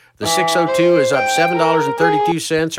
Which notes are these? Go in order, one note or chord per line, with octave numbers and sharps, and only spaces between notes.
E3
C5
G5
A#4
G#4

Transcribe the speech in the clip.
the 602 is up $7.32